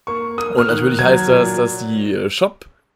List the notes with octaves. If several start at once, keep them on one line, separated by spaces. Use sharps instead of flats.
A#3 C#6
A#3 D#6
F6
D#3 F#6
F#3 G#6
A#2